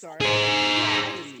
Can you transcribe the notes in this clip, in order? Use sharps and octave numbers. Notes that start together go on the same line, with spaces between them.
G#4 C5